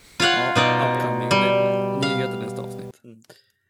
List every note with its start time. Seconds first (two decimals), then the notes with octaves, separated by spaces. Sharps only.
0.20 F4 C#5 F5 F#5
0.55 B2 D#4 D5
1.31 G3
2.02 F5